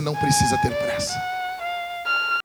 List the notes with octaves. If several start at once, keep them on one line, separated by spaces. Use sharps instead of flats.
G#5
D5
F#5
F5
F6